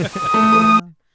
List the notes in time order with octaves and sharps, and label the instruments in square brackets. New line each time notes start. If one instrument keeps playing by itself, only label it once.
[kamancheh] D#6
[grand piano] A3
A3